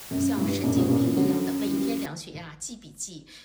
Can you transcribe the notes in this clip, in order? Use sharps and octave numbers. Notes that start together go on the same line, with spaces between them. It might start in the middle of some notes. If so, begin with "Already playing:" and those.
F#2
G2 E3
D3
F#2 A#2 C#3
G2 B2
F#2 A#2 C#3
C#3 E3
F#2 D3 F#3
E3 G3